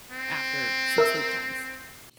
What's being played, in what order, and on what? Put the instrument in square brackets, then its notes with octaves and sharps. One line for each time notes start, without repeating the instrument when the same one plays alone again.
[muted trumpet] C4
[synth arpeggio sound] A#4 E5 E6